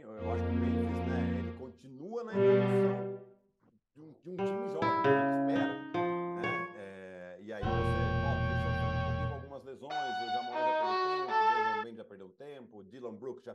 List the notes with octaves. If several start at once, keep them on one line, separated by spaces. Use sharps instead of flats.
F2 A#3
B2 G3
G3
E4
C#3
D#4
F3
C#5
E1 A#2 C#5 G5
F#5
D#4
F#4
A4